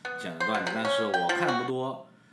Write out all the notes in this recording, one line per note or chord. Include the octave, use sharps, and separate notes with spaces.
B3
C5
B2
C3
C#4
G5
F3
F#4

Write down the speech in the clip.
讲的段子，但是我看不多。